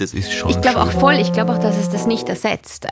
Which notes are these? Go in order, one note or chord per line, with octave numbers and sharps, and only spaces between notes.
G#3 B3
F3 B3 C#4 F#4
D2 D3
C2 B2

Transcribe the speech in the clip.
das ist schon. Ich glaube auch voll, ich glaube auch, dass es das nicht ersetzt.